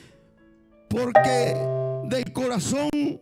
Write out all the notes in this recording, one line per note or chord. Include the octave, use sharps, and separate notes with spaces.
C3 D#5 G5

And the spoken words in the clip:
Porque del corazón